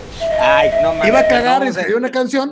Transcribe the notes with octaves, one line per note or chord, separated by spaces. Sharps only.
E5
D#5
E5
E5
D#5